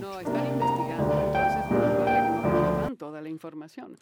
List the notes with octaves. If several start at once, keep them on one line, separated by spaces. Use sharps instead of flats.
C3 A#3 D4
A#5
D2 D3 G3
G5
A#2 G3 A#3 D4
G5
D2 D3 F3